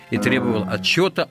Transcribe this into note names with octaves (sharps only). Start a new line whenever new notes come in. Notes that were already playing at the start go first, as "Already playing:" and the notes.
G#2
E2
G#2
F#2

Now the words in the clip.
и требовал отчета